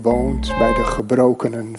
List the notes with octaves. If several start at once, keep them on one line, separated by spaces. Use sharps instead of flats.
B1 A3
E1 C5 C#5 G#5